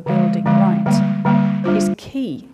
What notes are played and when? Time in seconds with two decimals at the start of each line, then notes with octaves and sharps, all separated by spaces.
0.06 D3 F3 G#3
0.45 D3 F3 G#3
0.86 D3 G3 A#3
1.25 D3 G3 A#3
1.64 G3 D4 F4 C5